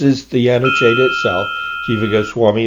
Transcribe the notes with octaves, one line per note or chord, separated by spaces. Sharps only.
E6 F6 D#7 E7 G7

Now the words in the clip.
is the Anucheta itself. Jiva Goswami